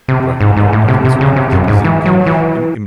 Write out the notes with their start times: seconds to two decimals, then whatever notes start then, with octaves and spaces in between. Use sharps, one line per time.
0.08 C3
0.41 G#2
0.57 G#2
0.73 A2
0.88 C3
1.05 C3
1.21 C#3
1.36 C3
1.52 F#2
1.68 G#2
1.85 E3
2.05 F#3
2.26 E3